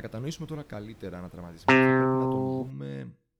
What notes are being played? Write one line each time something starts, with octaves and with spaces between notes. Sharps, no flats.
C3